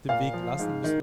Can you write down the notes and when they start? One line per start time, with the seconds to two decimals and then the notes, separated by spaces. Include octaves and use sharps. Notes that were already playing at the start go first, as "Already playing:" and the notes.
0.09 A#2 F5
0.33 F3
0.59 G#2
0.84 D#3